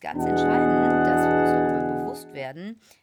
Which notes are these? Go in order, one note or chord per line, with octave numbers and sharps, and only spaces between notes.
E2 B2 D4 G#4 F#5 A5